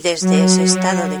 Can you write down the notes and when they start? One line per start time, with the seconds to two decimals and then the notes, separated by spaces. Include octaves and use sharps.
0.21 F#3